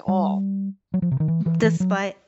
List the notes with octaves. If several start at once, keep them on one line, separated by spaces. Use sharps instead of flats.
G3
F#3
F3
C3
D#3
E3
E3
E3
F#3